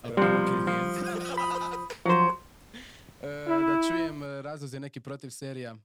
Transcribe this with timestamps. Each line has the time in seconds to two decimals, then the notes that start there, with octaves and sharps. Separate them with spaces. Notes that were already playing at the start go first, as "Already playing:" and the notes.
0.17 C3 F3 G3
0.67 F3
1.38 B5 D#6
2.05 F3 F#3 C5
3.46 E4